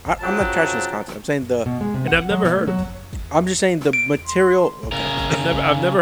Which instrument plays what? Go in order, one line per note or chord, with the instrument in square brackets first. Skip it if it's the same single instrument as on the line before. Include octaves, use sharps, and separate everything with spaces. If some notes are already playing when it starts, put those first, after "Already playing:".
[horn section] C#3 F3 F#3 G5 A5 A#5
[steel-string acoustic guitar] B2
G#3
C3
F#5
F#3
B2
A3
F#3
[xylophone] D7
[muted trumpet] C6
[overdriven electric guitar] C#3 A#4